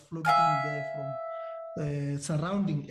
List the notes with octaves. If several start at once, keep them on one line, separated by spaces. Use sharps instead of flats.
E5 F5 G#5 F6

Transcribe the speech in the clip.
flocking there from uh, surrounding